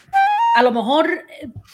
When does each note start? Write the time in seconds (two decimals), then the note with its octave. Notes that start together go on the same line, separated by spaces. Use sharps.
0.14 G5
0.27 G#5
0.39 A#5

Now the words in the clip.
a lo mejor eh,